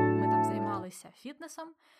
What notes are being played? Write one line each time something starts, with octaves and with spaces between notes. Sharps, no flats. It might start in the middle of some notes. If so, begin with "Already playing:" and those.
Already playing: A2 F#3 A3 D4 A4 A5